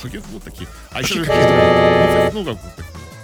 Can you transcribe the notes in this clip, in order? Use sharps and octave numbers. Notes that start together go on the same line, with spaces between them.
F2 B2 G#4 A4 D5 D#5